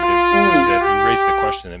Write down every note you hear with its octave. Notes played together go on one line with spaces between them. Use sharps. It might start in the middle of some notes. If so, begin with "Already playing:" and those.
Already playing: F4
G4